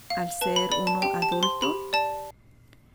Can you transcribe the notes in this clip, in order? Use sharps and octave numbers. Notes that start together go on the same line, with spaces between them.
F5
B4 A5
B5
D5 B5
A5
G4 G5
A5
C5
C6
G4 B5
D5 A5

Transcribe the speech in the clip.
al ser uno adulto.